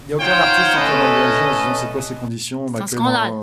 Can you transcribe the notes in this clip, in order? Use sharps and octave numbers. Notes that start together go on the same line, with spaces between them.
D#4 F4 C5 C#5 F#5 G5
A3 C#4 A4 B4 D#5